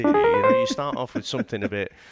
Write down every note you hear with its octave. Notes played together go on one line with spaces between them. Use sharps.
D4
G#4
A#4
B4
C5